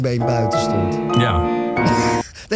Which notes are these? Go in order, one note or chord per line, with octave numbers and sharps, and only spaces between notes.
A#2 E3 F#5
D3 D#3 A3 E5 E6
F3 D#6 F#7
A#3 D4
D1 B2 F3 A#3 D4 D#4 A#4 C#7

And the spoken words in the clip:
been buiten stond. Ja. Dat